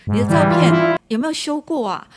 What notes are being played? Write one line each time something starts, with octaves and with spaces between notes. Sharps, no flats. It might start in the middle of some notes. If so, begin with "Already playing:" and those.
G#2
E3 G3
F4
E4